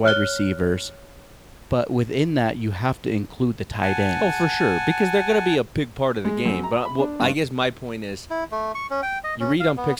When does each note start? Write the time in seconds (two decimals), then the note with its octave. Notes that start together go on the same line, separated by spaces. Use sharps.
0.04 C#5 F6 F#6 G7
3.82 F#5 G#5 A5
6.25 G#3
6.46 F#2
6.63 A#5
6.85 B5
6.99 D4
7.20 G2
8.30 E4
8.52 A3
8.75 C#6
8.90 C#4
9.03 G5
9.24 D#5
9.40 C#4
9.60 F5
9.77 B3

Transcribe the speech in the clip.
wide receivers, but within that you have to include the tight ends. Oh, for sure, because they're going to be a big part of the game. But what I guess my point is, you read on Pick